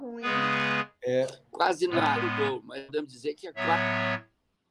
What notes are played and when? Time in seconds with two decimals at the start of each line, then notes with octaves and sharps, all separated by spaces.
0.22 C#3 G#3 B3 G#4 B4
1.89 A2 G#3 B3
3.56 A2 F#3 B3 C#5 E5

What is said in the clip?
ruim. É, quase nada mudou, mas podemos dizer que é 4%.